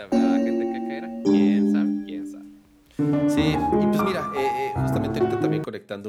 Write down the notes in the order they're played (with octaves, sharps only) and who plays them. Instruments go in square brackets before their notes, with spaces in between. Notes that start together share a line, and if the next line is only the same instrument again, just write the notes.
[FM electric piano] A#3 C#4 E4 F4 C#5 G5
G#3 D4 G4
[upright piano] D3
D4
D#2
G#5
G#3
D6
G#5
C2
A2
F#4
D#3